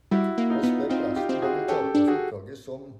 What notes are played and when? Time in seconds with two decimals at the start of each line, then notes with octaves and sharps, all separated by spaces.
0.11 G3 E4 F#4
0.38 A#3
0.50 D#4 F4
0.63 B3
0.89 C4 D#4 F4
1.16 F4 G4
1.29 C4
1.42 F#4 G#4
1.68 C#4 G4 A4
1.94 D4
2.08 F#4 G#4